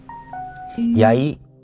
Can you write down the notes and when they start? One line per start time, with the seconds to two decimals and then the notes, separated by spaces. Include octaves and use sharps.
0.09 A#5
0.33 F#5
0.78 A#3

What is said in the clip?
Y ahí